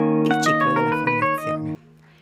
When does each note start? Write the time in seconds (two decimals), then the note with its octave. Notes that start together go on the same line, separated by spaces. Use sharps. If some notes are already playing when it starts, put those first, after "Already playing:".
Already playing: D#3 A#3 C#4 G#5
0.31 F#5
0.46 D#5
0.61 C#5
0.76 A#4
0.92 B4
1.07 B4
1.22 C#5
1.38 D#5